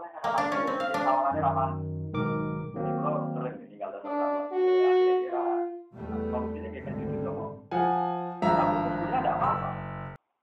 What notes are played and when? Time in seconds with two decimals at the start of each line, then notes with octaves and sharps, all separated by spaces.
0.24 A#3
0.38 D4
0.52 C#4
0.67 C4
0.80 F5
0.94 D4
1.31 F#2 D#3
2.13 B1 G#2 D#3 A#4 D6
2.74 D#3 F#3 A#3 C4
4.04 D4
4.52 F#4
5.29 F4
5.93 E2 G3 A3 B3
6.79 G#1 D2 A2 D3 G3 C4
7.71 F3 F#5 G#5
8.42 G#1 G2 F3 E5 A#5
9.40 F#1 E6